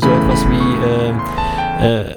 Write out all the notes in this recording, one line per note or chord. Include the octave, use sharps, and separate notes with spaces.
E2 C#3 E3 A3 B5
B5
C#6
C6
A5
G5